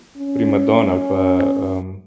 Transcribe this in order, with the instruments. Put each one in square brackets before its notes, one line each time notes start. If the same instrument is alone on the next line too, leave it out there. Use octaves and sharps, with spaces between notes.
[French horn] C#4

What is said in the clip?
primadon ali pa, um,